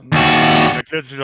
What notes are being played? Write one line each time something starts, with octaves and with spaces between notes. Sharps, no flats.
D#2 F#4